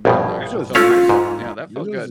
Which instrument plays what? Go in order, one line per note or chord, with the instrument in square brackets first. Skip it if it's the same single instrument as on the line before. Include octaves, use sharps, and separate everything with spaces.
[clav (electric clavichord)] A#1 G2 B2
[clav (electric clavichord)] A3 C#4 F5 [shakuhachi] F4
[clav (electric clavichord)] G#2